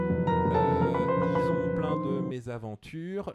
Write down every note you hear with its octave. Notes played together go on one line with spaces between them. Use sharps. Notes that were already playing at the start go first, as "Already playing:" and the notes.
Already playing: E2 F#3 B4 B5
F1
E2 A#4 A#5
F1
A4 A5
C#3
F3 A#4 A#5
B4 B5
F3
C5 C6
A#1
B4 B5
F3 B4 B5
F3
A#1
D#3 C5 C6
F#3